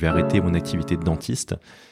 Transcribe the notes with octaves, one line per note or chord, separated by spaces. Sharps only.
C#3 F#3 A3 C#4 E6